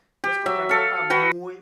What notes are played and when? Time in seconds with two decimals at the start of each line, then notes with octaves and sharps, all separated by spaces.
0.24 G4
0.46 F#3 E5
0.69 A4 F5
1.10 F#4 B4 G5